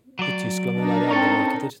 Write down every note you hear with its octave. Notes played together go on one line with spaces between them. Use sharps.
F#3 D5
D4 D#4 A#4
C4 C#4 A4